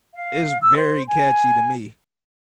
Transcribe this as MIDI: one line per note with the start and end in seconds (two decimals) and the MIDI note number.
0.14 0.58 77
0.61 0.74 88
0.76 1.03 72
1.07 1.71 80